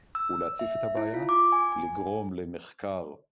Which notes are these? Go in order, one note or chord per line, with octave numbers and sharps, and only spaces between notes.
E6
E5
E4
F4
D6
G#5
G#5